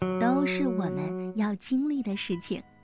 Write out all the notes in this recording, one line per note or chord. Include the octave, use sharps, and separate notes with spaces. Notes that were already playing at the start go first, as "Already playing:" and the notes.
F#3